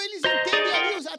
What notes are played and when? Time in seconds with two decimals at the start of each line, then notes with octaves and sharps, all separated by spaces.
0.24 C5 D#5 A#5
0.53 D#4 G#4 D5
0.73 F4 A#4 F#5 G5 C6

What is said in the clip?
eles entendem ali, a